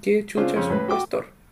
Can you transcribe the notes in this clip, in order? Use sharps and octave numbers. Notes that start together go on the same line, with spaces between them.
C#3 C4 D4 F4
F2 C#3 C#4
A2 B4
F#4 G5 D6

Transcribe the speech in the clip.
qué chucha es un cuestor.